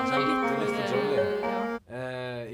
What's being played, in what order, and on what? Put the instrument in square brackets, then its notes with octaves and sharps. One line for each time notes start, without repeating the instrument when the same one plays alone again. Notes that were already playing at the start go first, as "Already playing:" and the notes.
Already playing: [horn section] C4
[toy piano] G#4
[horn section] A#3 [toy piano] G#4
[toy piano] G#4
[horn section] G#3 [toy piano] G#4
[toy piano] C#5
[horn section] A#3 [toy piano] G#5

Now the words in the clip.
den er litt Den for, er litt for jolly. eh, Ja, Uh,